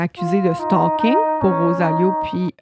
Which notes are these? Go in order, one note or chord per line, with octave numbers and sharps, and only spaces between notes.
F4
D#4
D#4
C#4
D#4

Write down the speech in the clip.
accusé de stalking pour Rosalio puis